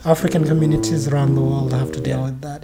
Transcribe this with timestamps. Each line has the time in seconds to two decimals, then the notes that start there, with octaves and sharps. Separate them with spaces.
0.19 C2
0.57 A2
1.19 E2
1.58 D#2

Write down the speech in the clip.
African communities around the world have to deal Yeah, with that.